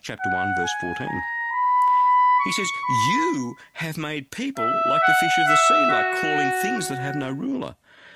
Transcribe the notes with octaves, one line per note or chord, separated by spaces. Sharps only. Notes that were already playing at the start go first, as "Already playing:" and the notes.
F#5
G#5
A#5
B5
C#6
B5
E5
F#5
E5
F#4
F#4